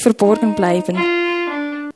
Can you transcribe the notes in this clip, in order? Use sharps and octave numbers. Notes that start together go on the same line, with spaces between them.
D#4
F4
D4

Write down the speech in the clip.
verborgen bleiben.